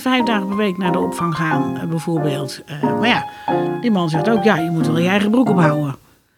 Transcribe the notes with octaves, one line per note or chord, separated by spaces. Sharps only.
G3 C4 D#4 A#5
C6
G3 C4 F4 A#5
A#5
D6
C6
C3 F3 C4 F4 G#5
G3 D4 F4
A#2 G#3 D4 F4 A#5
G#5
D3 F3 C4 F4 G#5
D3 G3 D4 F4 G#5
G5
F5
A#2 F3 C4 F4
C3 D#3 G3 A#3 D4 F5
D5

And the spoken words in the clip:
vijf dagen per week naar de opvang gaan, bijvoorbeeld. Maar ja, die man zegt ook, ja, je moet wel je eigen broek ophouden.